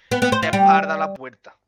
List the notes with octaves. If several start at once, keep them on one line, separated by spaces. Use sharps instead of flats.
B3
B3
C5
F4
G3